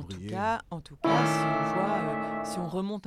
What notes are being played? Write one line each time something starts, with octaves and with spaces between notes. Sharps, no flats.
A#2 D#3 A3 C#4 E4 E5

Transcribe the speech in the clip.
en tout ouvrier. cas, en tout cas, si on voit, euh, si on remonte